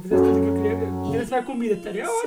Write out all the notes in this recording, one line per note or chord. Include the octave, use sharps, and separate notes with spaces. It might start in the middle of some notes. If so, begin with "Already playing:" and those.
F#2 F#3 C#4 F#4 A4
C#3